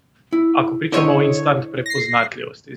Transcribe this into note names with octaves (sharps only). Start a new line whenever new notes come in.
E4
D3 E4 C5 C#5 D#5
A#6 C7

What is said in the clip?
ako pričamo o instant prepoznatljivosti.